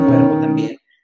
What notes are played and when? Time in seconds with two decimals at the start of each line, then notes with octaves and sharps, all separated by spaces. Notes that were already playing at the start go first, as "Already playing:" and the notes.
Already playing: D#3 C#4
0.09 B2